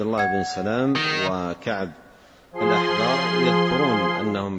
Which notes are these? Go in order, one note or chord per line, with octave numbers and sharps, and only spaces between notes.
F#5 G#6
D#3 A#6
F3 G#4 C6